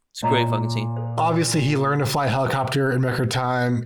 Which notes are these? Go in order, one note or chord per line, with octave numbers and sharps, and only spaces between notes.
A#2 C#5 D#5 A#5
A4 C5